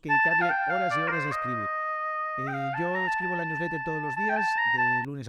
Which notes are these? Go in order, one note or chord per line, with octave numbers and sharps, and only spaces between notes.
A5
A5
F5
G5
F5
D5
A#4
C5
D#5
G5
F5
A5
A#5
A5
A5
A5
G5
A5
A#5
A5